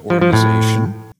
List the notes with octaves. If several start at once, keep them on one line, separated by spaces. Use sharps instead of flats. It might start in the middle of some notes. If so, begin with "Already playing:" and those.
F3
F3
A2